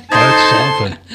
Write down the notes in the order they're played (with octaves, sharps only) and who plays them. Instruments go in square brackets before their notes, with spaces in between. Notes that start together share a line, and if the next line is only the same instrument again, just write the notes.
[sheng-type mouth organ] D#4 C5 [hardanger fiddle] A4 C6 [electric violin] A5 [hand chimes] D#6 G#6 A6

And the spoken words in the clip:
That's something.